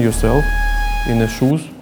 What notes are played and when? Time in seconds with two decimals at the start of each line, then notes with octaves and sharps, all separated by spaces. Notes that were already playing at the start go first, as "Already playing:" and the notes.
0.12 D#1 G#5